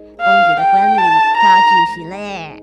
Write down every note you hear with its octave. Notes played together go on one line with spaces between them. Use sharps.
F5
G5
A5
A#5